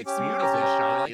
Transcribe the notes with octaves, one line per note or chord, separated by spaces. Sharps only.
C#4 G4 D6
A#5
A5
A#5